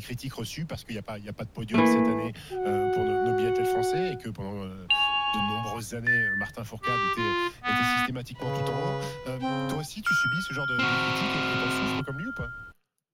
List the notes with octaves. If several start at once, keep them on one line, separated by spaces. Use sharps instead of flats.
E3 A3 A#3
F#4 F#5
G#5 C#6 F7
A6
G4
F4
B3
C#3 B4
C#3 C4 G5
F6
C4 F#4